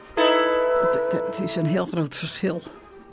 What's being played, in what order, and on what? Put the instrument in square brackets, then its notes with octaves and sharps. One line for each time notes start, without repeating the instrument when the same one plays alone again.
[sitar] D#4 E4 A4 [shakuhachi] B4